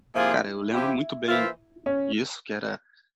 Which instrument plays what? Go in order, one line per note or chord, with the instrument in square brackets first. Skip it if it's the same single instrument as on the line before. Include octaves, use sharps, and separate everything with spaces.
[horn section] C3 F3 A#3 F4 G#4 [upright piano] E4
[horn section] C3 F3 C4 E4 G4
E3 A#3 F4 C5 E5
[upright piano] C#4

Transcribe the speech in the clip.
Cara, eu lembro muito bem disso, que era